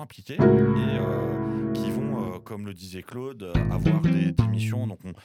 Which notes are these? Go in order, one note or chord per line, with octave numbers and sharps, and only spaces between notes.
C#2 A2 E4 F#4 A#4
G#1 A#2
D#3 E3 F#3
E3 F#3 C4
A2